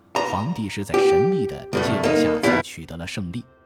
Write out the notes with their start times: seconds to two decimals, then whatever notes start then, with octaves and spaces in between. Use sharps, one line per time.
0.16 A#5
0.94 G4
1.73 C2 F#2 A3
2.03 A#3 D#4
2.43 D#2 B2 E4